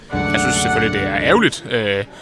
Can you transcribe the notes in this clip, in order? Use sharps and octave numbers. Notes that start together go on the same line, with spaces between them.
C2 F#2 D3 G#3 A3 D4 D5 F#5